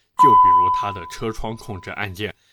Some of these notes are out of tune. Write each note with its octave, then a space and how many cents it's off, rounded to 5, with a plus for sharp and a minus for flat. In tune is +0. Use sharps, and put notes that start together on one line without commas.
B5 +25